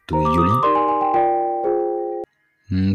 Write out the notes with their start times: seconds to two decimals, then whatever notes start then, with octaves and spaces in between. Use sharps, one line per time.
0.13 G4 C5 A#5
0.25 D6
0.38 D#6
0.51 D6
0.63 D#4 G4 A#4 D5 C6
0.75 G#5
0.88 G#5
1.01 G5
1.14 F4 A#4 D5 G5
1.64 F4 G#4 C5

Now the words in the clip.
tú y Julian? Mm,